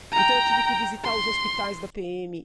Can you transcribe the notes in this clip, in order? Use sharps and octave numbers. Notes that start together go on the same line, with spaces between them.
G5 A#5
C6